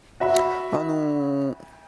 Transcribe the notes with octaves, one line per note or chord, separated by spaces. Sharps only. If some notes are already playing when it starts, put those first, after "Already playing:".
F#4 E5 B5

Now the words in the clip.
あのー、